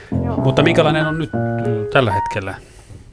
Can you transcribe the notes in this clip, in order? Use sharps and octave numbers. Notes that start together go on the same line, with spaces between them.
F1
C2
A#1
E3
F#6
A#2
G#4
A#5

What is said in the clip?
Mutta minkälainen on nyt mm, tällä hetkellä